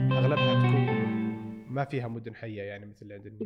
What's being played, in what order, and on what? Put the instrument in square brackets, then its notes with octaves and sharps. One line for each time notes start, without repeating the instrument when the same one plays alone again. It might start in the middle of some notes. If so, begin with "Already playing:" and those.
Already playing: [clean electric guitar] C3 G3
C5
B2 G3 C5
F#4
G4
A2 G3 A4